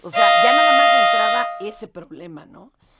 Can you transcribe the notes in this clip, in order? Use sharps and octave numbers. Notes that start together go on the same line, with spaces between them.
D#5 F5